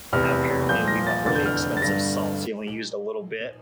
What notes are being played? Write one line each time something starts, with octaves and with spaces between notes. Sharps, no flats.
F1 E2 C3 F6
C2 A#2 F3 G6
A#6
A6
F1 E2 D3 A6
G6
F6
G6
A6
G1 G2 D3 A#6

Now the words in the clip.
apparently we bought really expensive salt, so he only used a little bit.